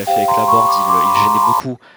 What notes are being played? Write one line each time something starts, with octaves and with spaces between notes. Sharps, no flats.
G4 C5 F5 G5
A#5 C6
B5 C#6
C6 D6
C6 D6
B5
A#5 C6
C6
A5 B5